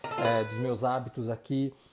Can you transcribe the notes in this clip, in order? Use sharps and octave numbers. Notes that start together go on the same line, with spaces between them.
A#4
A4
F4
B4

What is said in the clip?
é, dos meus hábitos aqui